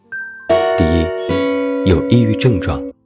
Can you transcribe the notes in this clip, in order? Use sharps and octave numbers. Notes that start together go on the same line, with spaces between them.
G6
F#4 A#4 D5 E5
C#4 B4